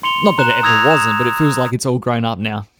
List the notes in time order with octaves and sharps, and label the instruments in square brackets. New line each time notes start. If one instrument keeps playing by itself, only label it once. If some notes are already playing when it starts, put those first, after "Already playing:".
[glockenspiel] C6 C#7 F7 G7
A#5 F#6 E7
A#5 D#6 E6 G#6 A#6 F7
D#6 E7